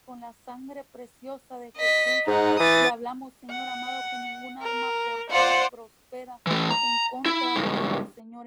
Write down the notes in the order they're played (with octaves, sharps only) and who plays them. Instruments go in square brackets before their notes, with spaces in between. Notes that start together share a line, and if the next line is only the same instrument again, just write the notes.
[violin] D#5 B6
[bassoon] G#2 [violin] D#4 F#5
[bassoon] E3 [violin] D#6 A6
[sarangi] F#5
A#4
[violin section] F4 C5 D5 [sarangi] F#5
[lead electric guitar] E3 A3
A#5
E4
C#2 G2